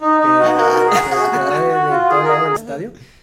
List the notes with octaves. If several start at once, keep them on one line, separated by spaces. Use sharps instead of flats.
D#4
D#4
F#4
F#4 A#4
F#4
G#4
F#4
F#4
F4
G#4
A#4
G#4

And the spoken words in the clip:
que- que va de, de todo el lado del estadio.